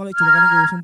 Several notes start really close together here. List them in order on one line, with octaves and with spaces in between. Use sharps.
F6 G#6 A#5